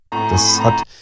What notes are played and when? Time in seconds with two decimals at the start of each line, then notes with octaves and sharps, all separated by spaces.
0.12 A2 A#5
0.27 G#5
0.34 A2
0.44 B5
0.54 A2
0.60 A#5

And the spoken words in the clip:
Das hat